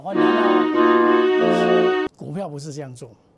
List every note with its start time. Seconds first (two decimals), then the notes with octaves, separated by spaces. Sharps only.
0.13 B2 A#3 D#4 F4 F#4
0.74 B2 A#3 D#4 F4 F#4
1.05 D#4 F#4
1.36 F2 F3 A#3